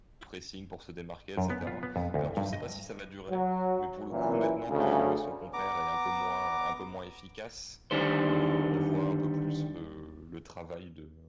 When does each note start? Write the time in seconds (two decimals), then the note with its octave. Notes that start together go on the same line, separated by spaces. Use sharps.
1.37 F#2
1.50 B3
1.67 F4
1.83 B3
1.96 F2
2.14 D2
2.37 G2
2.53 D#5
3.28 F#3
4.10 F#2 A#2 E3
4.68 D2 C#3
5.53 B3 A#5 D6
7.91 D3 D#3 G3 C5